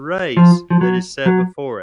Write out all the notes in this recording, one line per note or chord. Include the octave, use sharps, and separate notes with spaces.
F3
F3
F#3
F#3